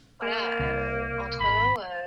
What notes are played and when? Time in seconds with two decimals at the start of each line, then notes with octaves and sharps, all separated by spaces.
0.22 A#3
0.59 C2
1.40 G#1 B5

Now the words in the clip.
voilà, euh, entre nous, euh,